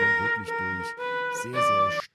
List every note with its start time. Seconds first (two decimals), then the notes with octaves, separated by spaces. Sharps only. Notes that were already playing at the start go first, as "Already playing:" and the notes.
Already playing: A#4
0.44 A#4
0.99 B4
1.54 D5